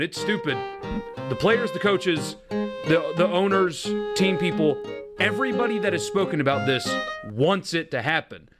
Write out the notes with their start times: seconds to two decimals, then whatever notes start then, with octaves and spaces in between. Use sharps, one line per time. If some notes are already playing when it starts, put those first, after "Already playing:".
0.16 D#3 G3 A#4
0.49 C3 G4
0.83 D#3 G3 A#4
1.16 C3 C5
1.50 D#3 G3
1.84 C3
2.16 D#3 G3
2.51 G#3 C5
2.84 D#4 A#4 C#5
3.17 G#3
3.51 D#4 A#4 C#5
3.84 G#3 G#4
4.18 D#4 A#4 C#5
4.51 G#3
4.84 D#4 A#4 C#5
5.18 G#2 G#4
5.52 G3 C4
5.86 G#2
6.18 G3 C4
6.51 G#2 F5
6.85 G3 C4 D#5